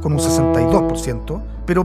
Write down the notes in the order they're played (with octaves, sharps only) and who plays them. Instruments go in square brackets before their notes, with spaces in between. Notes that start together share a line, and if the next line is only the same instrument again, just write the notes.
[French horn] E3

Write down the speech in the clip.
con un 62%. Pero